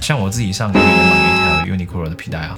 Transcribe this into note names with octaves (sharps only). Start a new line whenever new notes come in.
F2 F#3 G#3 G#5 E6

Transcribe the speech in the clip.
像我自己上个月也买了一条 Uniqlo 的皮带啊。